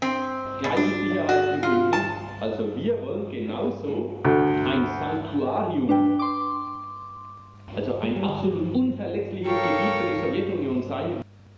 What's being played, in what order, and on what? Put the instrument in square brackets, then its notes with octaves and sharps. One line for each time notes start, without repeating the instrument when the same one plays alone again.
[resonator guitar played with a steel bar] C4
B2
D4
F#4
F4
A5
[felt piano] D2
[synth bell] D4 B4 G5
C6 D6
[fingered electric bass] G#3
G3
G1
F#3
F3
[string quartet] A4 A#4 C#5 F5 G5 C#6